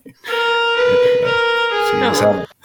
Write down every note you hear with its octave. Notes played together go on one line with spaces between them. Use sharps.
A#4
B4
A#4
G#4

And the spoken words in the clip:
Niin edelleen. Siinä